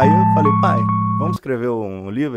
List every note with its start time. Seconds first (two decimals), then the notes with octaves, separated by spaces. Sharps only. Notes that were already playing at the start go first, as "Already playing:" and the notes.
0.01 A2 F3 G#3 A5
0.45 C#6
0.89 C#6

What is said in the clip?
Aí eu falei, pai, vamos escrever um livro?